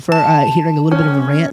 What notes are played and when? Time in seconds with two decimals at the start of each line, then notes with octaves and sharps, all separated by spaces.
0.12 A5
0.91 C#4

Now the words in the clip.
for uh, hearing a little bit of a rant